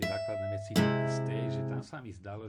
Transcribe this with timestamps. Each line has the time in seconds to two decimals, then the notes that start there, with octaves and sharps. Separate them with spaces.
0.02 E5
0.76 C3 G#3 E4